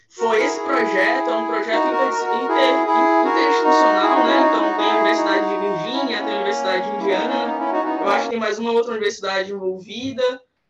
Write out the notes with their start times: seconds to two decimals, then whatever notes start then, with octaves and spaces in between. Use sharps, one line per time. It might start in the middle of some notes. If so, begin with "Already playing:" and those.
0.18 F#4 A#4
0.38 E4 G#4
0.57 E4 G#4
1.71 D#4 F#4
1.91 F#4 A#4
2.10 A#4
2.26 F#4 A#4
2.48 E4 G#4
2.87 E4 G#4
3.25 F#4 A#4
3.63 D#4 F#4
4.02 E4 G#4
4.14 D#4 F#4
4.27 C#4 E4
4.39 D#4 F#4
4.59 D#4 F#4
4.78 E4 G#4
5.17 D#4 F#4
5.93 C#4 E4
6.06 B3
6.19 A#3 C#4
7.00 E4
7.08 B3 D#4
7.27 A#3 C#4
7.46 B3 D#4
7.59 C#4 E4
7.72 D#4 F#4
7.85 B3 D#4
8.03 A#3 C#4